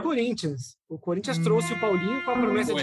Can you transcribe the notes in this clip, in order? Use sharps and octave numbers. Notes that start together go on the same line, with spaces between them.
E3
F4
B3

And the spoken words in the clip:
O Corinthians. O Corinthians trouxe o Paulinho com a promessa foi.